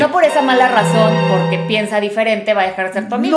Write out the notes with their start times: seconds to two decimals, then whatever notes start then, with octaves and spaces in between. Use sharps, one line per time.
0.24 G3 C5 A#5
0.79 E3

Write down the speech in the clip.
no por esa mala razón, porque piensa diferente, va a dejar de ser tu amigo.